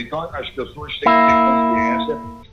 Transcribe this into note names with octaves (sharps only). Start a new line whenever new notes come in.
A#3 E4